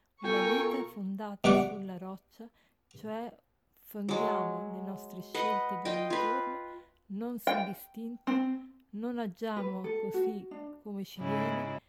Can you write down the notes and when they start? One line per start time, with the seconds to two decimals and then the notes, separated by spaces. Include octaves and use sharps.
0.24 B2 F4 A4 A#4 F5 G5 G#5 C#6
1.44 B2 G3 F#5 D6
4.09 F#3 G#3
5.34 B4 D#5 F#5
5.85 F4 D#5 G5
6.10 F4 B4
7.47 G5
8.27 C4
9.57 B4
9.84 A4
10.14 F#4
10.51 D4
11.19 G#2 C#3 E4